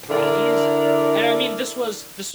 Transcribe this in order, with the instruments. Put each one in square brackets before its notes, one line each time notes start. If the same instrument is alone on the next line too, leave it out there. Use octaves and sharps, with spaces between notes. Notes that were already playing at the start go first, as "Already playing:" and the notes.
[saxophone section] D3 D4 E4 A#4 D5